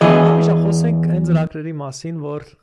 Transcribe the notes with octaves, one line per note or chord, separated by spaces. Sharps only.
E2 E3 G#4 D#5